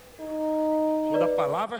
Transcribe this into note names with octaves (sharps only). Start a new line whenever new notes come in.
D#4
B4 D5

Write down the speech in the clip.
Quando a palavra